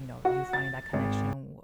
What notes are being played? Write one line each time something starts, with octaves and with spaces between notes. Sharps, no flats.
F#4
A6
G#1